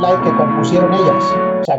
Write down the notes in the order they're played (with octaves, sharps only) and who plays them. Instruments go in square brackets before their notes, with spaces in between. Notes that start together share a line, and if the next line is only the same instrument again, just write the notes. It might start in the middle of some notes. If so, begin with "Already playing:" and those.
Already playing: [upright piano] B2 [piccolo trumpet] C#6
[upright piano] B2
A2 C#3
C#3 E3
E3
[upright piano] D3 F#3 [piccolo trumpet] C#6
[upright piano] E3 G3
F#3 A3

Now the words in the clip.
Light que compusieron ellas. O sea,